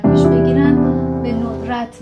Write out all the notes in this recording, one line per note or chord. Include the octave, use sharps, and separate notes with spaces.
E2 C3 E3 G3 D4
E4
B3
D4
C4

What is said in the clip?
پیش بگیرند به ندرت